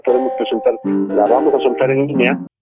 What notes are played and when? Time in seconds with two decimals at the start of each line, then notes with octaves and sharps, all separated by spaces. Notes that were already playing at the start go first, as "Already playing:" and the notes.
0.07 C5 C#5 F#5 G5
0.84 G3 D4 G4 A4
1.09 D4 A#4 B4 E5
1.25 D#4 G4 A#4 E5 F#5 G5
1.81 C#2
2.14 F3 F#3 A#3 C4 C#4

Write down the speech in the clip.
podemos presentar, la vamos a soltar en línea